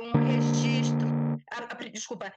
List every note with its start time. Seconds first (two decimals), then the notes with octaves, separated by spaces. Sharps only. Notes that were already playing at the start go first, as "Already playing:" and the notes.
0.14 D3 A#3